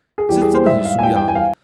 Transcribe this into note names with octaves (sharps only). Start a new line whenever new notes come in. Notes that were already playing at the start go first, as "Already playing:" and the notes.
G#4
E2 E3 G3 G4
G#4
C5
G#2 G3 E5
F5
G#5
E2 E3 G3 G5
G5
G#5
F5